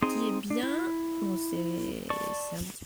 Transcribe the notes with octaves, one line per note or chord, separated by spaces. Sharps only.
C4 D#4 G#4 C6
D4
E4
D5 A5 C#6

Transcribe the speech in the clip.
Qui est bien. Bon, c'est, un petit